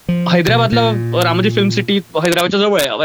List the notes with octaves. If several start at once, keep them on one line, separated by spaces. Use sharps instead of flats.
F3
B2
A#2